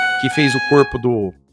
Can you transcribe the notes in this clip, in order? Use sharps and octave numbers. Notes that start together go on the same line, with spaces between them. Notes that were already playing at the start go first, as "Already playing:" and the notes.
Already playing: F#5
G#5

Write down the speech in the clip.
que fez o corpo do,